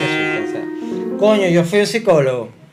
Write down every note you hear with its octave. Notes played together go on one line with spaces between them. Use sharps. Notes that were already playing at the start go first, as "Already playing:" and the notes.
Already playing: D#3 F#4
F#4
F4
F#4
F4
A#3
F#3
A3
C4